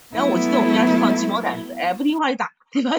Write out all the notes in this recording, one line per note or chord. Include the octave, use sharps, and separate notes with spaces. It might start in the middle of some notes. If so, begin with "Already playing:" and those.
F#3 A3 B3 E4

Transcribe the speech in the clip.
然后我记得我们家是放鸡毛掸子，哎，不听话就打，对吧？